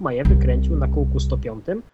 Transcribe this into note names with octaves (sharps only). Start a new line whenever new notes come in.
C2 C3